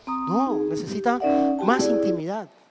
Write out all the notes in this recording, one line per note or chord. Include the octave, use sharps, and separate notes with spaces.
C4 A#5 D#6
D#4 G#4
G4
C#4 D#4 A#4 D5 E5 F#5
C4 F#4 G4 G5 A5
E4 G#4 D5